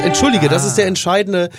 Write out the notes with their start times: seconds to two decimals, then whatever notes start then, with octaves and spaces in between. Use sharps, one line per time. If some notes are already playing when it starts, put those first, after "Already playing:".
Already playing: D4 G4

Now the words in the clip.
Entschuldige, das ist der entscheidende.